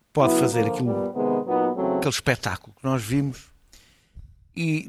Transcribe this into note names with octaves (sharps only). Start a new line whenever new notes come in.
C#3 F#3 B3 E4
D3 F3 A#3
A#2 G3 B3
C3 D#3 G#3 B3
A#2 F#3 B3 D#4
E2 C#3 F#3 A3 C4